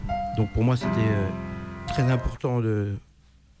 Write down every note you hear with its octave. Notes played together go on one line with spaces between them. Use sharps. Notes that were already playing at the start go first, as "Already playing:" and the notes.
Already playing: G2 G3
F5
F2 C3 G3
F5
D#5
C5